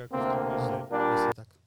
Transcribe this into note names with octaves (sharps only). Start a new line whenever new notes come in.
D2 C3 A#3 C4
A#2 G3 A#3 D4